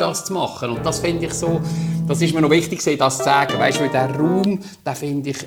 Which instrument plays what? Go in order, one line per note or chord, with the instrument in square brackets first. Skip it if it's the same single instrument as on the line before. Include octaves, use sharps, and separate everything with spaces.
[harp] D6 F6
E1 C#2 A4 A#4 D5 G5
D3 E3 A3
[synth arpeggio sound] G4 E5
[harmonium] D3 G3 [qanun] D5
[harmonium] D#3 [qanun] A#4
[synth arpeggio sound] G#3 D4
[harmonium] B3 F#4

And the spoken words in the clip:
das zu machen. Und das finde ich so, das ist mir noch wichtig, das zu sagen, weißt, weil der Raum, den finde ich